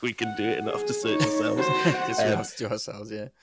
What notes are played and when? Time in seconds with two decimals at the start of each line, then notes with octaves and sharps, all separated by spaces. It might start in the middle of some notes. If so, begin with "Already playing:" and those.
0.21 F#5
0.65 G#4
1.04 D#4 C#5
1.56 F#4 C5
1.98 F#5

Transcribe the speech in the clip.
we can do it and not have to search ourselves. Just Um, have to do ourselves, yeah.